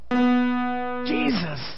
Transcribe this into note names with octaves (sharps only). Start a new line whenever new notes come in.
B3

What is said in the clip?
Jesus